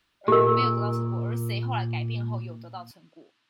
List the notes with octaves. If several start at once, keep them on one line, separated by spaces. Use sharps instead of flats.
A#2 G4 A#4